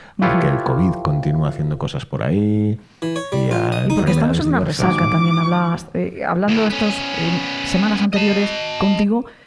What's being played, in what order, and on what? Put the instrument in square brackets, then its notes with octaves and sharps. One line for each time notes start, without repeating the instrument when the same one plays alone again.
[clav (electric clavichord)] E4 F4 G4 A4 B4 C#5
[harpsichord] E3
C#5
G3
F4
D#5
D#4
B3
[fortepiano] D#2 G#2 B2 [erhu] D6
[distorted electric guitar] D2 A2
B3 C#4
D#5 A5